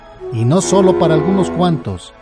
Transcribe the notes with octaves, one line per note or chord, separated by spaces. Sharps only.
F#4
E2 F4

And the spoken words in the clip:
y no solo para algunos cuantos.